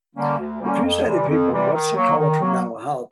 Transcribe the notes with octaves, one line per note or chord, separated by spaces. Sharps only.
D3 G3 A#3 C#4
D2
D3 G3 A#3 C#4
F2
C3 E3 G3
F2
C3 E3 G3
D#3
F#3 A#3
D#3
F#3 A#3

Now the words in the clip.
If you say to people, what's the color for mental health?